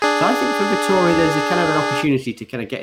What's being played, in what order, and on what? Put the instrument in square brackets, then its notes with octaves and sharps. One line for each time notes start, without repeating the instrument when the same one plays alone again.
[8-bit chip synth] D4 G#4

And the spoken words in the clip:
So I think for Vettori, there's a kind of an opportunity to kind of get